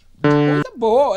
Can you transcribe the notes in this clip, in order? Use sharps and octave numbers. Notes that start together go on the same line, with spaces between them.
D3